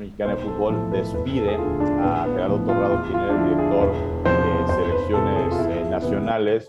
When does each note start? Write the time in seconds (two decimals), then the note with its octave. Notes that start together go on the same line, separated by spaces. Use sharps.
0.25 B1 C5
0.47 A4
0.69 A2 F3 A4
0.92 B4
1.13 E1 B4
1.36 A4
1.48 G#4
1.58 D2 F4
1.62 D3
1.80 D4
2.02 A1 B3
2.25 B3
2.47 A2 F3 B3
2.69 F4
2.91 E2 F4
3.14 F4
3.29 D4
3.36 D3 F3 E4
3.58 G#4
3.80 E1 B4
4.25 E2 C3 F3 C5
4.69 F1 C5
4.92 B4
5.14 E2 C3 E3 A4
5.36 G#4
5.51 F4
5.59 E2 E4
6.02 C3 E3 B3